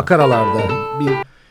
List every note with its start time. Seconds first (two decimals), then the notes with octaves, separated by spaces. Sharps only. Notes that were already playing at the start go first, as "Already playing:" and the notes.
0.20 A#4
0.31 A2 G3 A4
0.58 A#4
0.69 A4
1.07 A2 G4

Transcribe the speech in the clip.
makaralarda hı hı. bir